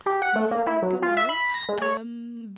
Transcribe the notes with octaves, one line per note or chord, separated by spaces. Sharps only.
G4
F#5
A3
A#3
E4
F#3
F4
E5
B5
A#6
G#3
C#5